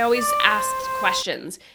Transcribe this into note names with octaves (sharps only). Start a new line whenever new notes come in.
D5
C5
C5